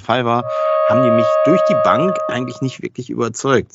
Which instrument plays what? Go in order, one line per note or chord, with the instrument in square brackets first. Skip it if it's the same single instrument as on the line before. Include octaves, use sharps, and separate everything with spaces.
[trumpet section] C#5 D#5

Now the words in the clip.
Fall war, haben die mich durch die Bank eigentlich nicht wirklich überzeugt.